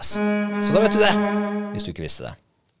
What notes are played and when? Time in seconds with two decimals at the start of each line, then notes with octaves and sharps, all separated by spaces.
0.13 G#3
0.52 G#3